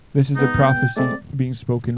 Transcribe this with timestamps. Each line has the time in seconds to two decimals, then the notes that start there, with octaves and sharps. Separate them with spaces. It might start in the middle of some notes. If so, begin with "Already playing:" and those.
0.36 G#3 B3 D#4
0.67 G5
0.97 G#3 A3 C4 D5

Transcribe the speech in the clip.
This is a prophecy being spoken.